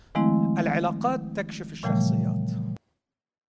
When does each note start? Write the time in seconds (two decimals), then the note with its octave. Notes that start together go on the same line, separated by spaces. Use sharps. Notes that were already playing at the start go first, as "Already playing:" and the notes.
0.15 D#3 F3 G#3 A3 C4 E4
1.83 A#2 C#3 E3 F3 G3 A3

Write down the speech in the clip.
العلاقات تكشف الشخصيات.